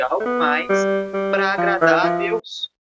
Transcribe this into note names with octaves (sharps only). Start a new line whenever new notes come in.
A3
B3
G3
G3
F3
E3
F3